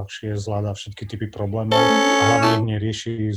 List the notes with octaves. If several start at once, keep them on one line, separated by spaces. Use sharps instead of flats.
C#4 A4 C5 C#5 A5
A3 E4 A5